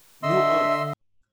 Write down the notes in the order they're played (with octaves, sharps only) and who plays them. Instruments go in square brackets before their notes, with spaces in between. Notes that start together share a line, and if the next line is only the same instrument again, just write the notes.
[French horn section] D3 [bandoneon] D#5 C6 E6 [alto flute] E5